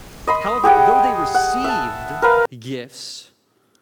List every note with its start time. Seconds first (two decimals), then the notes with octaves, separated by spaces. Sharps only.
0.27 D#5 B5 C6
0.63 G4 G#4 F#5 G5
1.34 F#5
1.64 E5 A5
2.22 A#4 B4 F5